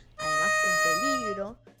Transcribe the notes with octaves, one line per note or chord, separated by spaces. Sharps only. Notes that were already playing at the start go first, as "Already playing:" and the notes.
D#5